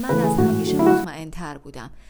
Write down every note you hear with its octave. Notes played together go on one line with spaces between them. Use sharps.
C#3 E3 A3 B4
G#4
A2 E3 G#3 F#4
D3 F#3 A3
E4
F#4